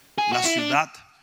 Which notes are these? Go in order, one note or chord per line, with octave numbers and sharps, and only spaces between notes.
G#4
F#4
E4
D4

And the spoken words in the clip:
la ciudad